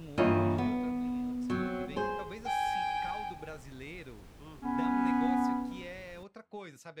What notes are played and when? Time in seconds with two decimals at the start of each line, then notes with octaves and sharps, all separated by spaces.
0.18 G2 E3 A#3 F4 C#5 D#5
0.58 B3
1.50 F#3 C4
1.96 G#4 C5
2.46 G5 G#5
4.62 B3 C#4